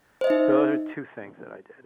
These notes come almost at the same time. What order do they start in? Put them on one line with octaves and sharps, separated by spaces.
C5 D#5 E5 D#4